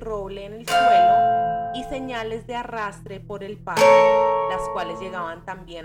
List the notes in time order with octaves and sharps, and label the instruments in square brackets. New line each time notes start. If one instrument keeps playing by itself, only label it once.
[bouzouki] A2 C4 F4 F5
A3 A#4 C#5